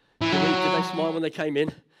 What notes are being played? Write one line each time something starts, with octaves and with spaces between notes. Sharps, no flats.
E3
F#3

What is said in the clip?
Did, we, did they smile when they came in?